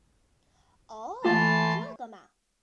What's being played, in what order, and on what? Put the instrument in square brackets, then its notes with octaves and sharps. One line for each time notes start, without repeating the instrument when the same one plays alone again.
[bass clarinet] E3 [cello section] A3 [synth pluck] A#3 F4 [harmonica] A5 C6